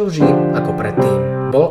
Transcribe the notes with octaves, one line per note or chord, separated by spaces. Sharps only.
D3 F3 D4 G4 C5
C3 G3 C4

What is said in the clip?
lži ako predtým. Bol